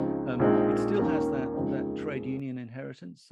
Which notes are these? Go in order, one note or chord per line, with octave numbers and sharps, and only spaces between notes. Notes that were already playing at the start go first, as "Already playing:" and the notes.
Already playing: C#2 C#3 F3 C4 D#4
A#1 A#2 G#3 C4 D#4
D#2 D#3 A#3 C#4
F2 C#3 G#3 C4 D#4